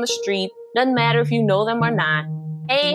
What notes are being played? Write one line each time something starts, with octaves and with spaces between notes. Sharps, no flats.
A#4
D3
D#3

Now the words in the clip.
the street, doesn't matter if you know them or not. Hey,